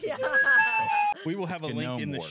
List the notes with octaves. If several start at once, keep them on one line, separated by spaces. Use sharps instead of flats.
C5
G#6
A5
G#5